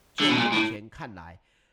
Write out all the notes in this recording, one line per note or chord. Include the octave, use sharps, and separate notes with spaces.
D3
B2
A#2
A2